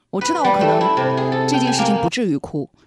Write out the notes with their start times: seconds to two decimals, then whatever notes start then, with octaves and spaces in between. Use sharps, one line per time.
0.21 B4
0.45 G3
0.61 A3
0.81 E4
0.97 C3
1.17 G#4
1.32 A4
1.54 G5
1.67 G#5
1.79 A#3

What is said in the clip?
我知道我可能这件事情不至于哭，